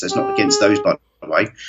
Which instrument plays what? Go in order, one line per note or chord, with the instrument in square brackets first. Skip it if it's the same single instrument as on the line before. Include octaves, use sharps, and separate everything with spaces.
[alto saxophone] G4
G#4